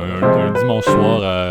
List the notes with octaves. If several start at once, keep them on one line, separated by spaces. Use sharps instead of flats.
C3 F3 G#3 C5
B4
D3 G3 C5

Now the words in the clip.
Un, euh, dimanche soir,